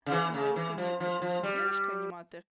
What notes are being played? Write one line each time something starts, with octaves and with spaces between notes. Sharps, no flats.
C#3
E3
C#3
E3
F3
F3
F3
G3